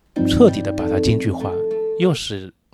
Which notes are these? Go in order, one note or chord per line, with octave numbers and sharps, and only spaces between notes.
G2 F3 G3 C4 D#4
G3
A3
A3
A3
A#3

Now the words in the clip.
彻底的把它京剧化，又是